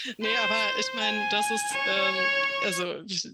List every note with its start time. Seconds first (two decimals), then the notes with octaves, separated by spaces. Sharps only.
0.23 C5
1.01 G#5
1.71 C#5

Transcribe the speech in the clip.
Nee, aber ich meine, das ist ähm, also